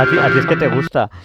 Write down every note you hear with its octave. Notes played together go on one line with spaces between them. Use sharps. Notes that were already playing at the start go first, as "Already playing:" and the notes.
Already playing: C#3 F4 G4
E3
E3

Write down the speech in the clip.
A ti, a ti es que te gusta.